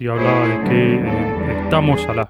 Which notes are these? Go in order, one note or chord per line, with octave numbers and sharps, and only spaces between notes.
A2 E4 G#4 C5 C#5
D3 F#3 G3 B3 C4
D#2 A4
E2 G3 D4
G#4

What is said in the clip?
y hablaba de que eh, estamos a las